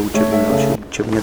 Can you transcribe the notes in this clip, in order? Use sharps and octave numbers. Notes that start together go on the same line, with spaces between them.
A3 C#5 E5
C#5 E5
C#3 A4 C#5